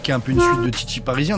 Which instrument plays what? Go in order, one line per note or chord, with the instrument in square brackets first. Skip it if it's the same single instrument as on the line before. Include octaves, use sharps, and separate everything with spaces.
[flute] F4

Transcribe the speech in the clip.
qui est un peu une suite de Titi Parisien.